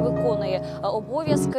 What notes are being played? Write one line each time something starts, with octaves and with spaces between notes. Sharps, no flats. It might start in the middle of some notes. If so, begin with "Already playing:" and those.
Already playing: E2 C#3 F3 D#5
D#5
D2 C#3 F#3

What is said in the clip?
виконує е, обов'язки